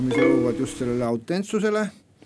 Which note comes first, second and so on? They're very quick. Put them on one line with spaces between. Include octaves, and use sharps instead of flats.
A#4 D4 B4 E4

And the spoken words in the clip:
mis rõhuvad just sellele autentsusele